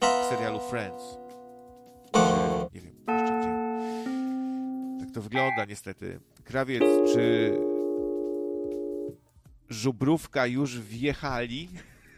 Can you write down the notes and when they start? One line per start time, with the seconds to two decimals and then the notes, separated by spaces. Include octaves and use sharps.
0.02 B3 F4 E5 A#5 B5
2.14 D2 D#3 F3 A3 F#5 D6
3.08 A#3 A4 F#5 A5
4.06 C4
5.35 G5 G#5 B6 C7
6.80 D4 F4 G#4 A#4 C#5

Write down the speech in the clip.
w serialu Friends, czy nie wiem jeszcze gdzie. Tak to wygląda niestety. Krawiec, czy żubrówka już wjechali?